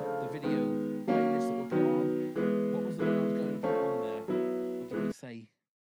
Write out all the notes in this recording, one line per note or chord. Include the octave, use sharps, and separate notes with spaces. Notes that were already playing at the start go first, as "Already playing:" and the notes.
Already playing: C#3 F3 A3 D4 F4
D#3 G#3 B3
F#3 A#3 C#4
D#3 F#3 B3
E3 G#3 B3
E3 G#3 B3 E4
F3 A3 C#4
F#3 B3 E4
E3 G#3 B3